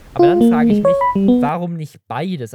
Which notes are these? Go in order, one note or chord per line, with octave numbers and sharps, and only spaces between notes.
F4
A#3
G#3
C#5
B5
G3
B3